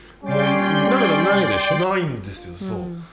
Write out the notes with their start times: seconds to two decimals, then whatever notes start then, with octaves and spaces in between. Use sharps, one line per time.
0.24 G3 C#4 D5 G5 C6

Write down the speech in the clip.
もうだけどないでしょ？ないんですよそう、